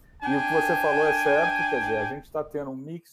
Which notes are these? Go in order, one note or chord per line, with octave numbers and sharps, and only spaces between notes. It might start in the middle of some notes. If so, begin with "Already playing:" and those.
D4 G5 G#5